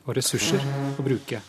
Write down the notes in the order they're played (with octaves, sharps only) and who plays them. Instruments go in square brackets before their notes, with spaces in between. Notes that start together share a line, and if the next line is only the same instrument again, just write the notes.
[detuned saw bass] G#2
E3
C#3